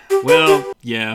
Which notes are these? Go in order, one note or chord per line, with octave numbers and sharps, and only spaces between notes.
G4
B4
G4